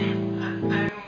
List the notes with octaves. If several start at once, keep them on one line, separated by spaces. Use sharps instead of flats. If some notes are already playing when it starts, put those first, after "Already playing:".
Already playing: A2 E3 G3
A2 E3 G3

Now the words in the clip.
I'm,